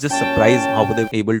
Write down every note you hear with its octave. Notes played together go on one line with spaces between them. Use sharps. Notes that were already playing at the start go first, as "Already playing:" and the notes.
A#2 G3 C#4 C#5 G5 A5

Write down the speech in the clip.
just surprised how were they able